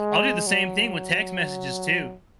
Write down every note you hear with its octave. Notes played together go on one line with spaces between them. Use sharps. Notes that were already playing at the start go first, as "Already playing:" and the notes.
Already playing: G#3
F#3